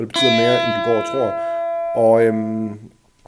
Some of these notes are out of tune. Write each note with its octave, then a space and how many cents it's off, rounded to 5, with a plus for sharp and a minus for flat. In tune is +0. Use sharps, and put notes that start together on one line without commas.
E4 +40